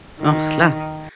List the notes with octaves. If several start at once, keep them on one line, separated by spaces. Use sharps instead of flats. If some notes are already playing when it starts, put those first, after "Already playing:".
D#3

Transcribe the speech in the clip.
אחלה.